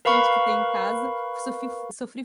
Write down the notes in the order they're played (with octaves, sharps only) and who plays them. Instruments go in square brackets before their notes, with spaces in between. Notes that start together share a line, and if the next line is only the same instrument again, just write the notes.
[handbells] A#4 B4 F5 B5 C#6